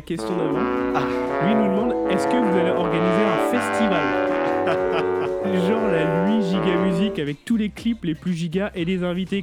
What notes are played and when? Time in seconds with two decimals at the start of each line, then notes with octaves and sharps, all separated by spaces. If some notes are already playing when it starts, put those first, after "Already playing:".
0.18 A2 A3
0.36 C#4 F#4
0.55 B2 A3
0.73 C#4
0.78 F#4
0.92 B2 C#4
1.10 F#4 B4 E5 A5
1.29 C#3 C#4
1.49 F#4 B4 E5 A5
1.66 A3
1.85 E4 B4 F#5 A5
2.04 C#3 A3
2.24 E4 B4 F#5 A5
2.41 B2 D4
2.61 A4 E5
2.79 A2 D4
2.97 A4 E5
3.17 A3
3.35 D4 G4 D5 F#5
3.54 G2 A3
3.72 D4 G4 D5 F#5
3.91 G2 D4
4.09 F#4 C#5 F#5
4.29 E2 D4
4.47 F#4 C#5 F#5
4.66 F#2 F#4
4.85 A4 C#5
5.03 F#4
5.22 A4 C#5
5.40 G2 F#4
5.60 B4 D5 A5
5.78 F#4
5.97 B4 D5 A5
6.16 D4
6.35 G4 D5
6.53 A2 D4
6.72 G4 D5
6.91 A3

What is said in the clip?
question d'avant. Ah. Lui nous demande est-ce que vous allez organiser un festival? Genre la nuit giga musique avec tous les clips les plus giga et les invités